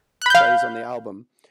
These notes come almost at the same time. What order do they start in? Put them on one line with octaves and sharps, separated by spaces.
F#6 B5 G6 F5